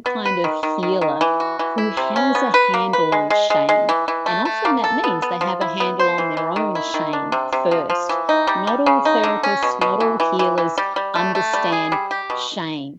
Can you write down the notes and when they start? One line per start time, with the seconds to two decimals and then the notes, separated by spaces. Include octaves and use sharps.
0.06 B3
0.25 B4
0.44 D#3
0.63 D#3
0.83 D#3
1.01 D#3
1.21 E3
1.40 F#4
1.59 E3
1.78 E4
1.97 C3
2.16 C#4
2.35 B3
2.54 B4
2.74 A#3
2.93 B4
3.12 G#3
3.30 G#3
3.50 G#3
3.69 G#3
3.89 E3
4.08 E3
4.26 A3
4.45 A3
4.65 A#3
4.84 A4
5.04 B3
5.22 B3
5.41 F3
5.61 E4
5.80 B3
5.99 C5
6.18 E3
6.37 E3
6.56 D#3
6.75 E4
6.94 D#3
7.13 D4
7.32 C3
7.52 C3
7.71 F3
7.90 F3
8.09 E3
8.29 D#4
8.47 G3
8.67 G3
8.86 C#3
9.05 D#4
9.23 D3
9.43 C#4
9.63 B2
9.81 B2
10.00 E3
10.20 E3
10.39 E3
10.58 E3
10.78 G3
10.96 G3
11.15 A3
11.35 A3
11.53 G3
11.72 G#4
11.92 G3
12.11 G4
12.30 B2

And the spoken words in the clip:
kind of healer who has a handle on shame. And often that means they have a handle on their own shame first. Not all therapists, not all healers understand shame.